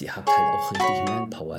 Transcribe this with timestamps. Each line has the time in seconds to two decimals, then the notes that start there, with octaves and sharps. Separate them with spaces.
0.27 G#4 C#5
0.75 A5
0.80 F#4 B5
0.84 C#5
1.07 D#6